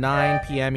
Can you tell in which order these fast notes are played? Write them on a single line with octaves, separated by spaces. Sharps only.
D#5 D5 G5